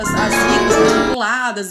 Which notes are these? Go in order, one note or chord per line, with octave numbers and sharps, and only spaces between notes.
D1 C6 F6 A6
A#2 D#4 C#5 B5 G6
D3 E3 F#3 G#5 C#7
G#3 E4 F#4
F#1 E3 F#3 D#4 E4 A4 D5
G3 A#3 D4 E4 G#4 A#5